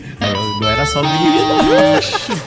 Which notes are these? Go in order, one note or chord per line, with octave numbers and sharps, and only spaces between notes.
A#3 D#5
B5
A4
D#4 G5